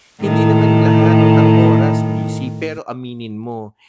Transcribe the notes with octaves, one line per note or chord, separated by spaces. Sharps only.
A2 D#3